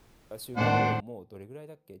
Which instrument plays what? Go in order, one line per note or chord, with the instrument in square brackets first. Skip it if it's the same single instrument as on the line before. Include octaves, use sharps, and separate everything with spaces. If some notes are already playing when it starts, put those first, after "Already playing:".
[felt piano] G#1 D#2 [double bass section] A2 [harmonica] D4 C5 F#5